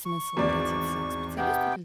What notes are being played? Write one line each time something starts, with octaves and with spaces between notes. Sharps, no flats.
C#6
G#1 E2 D5
C3 B3 G5